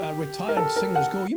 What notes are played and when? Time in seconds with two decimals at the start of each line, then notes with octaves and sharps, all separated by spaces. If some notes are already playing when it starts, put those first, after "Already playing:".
Already playing: G4
0.49 A#4
0.57 A4
0.76 A#4
0.96 F#5